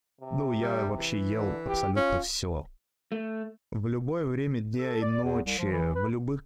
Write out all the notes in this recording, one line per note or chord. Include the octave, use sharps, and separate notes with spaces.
C3
G3
E3
D3
G4
C#4 F4
A3
A4
D5
E2
C2
F3
E3
B4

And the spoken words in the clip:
ну, я вообще ел абсолютно все. В любое время дня и ночи, в любых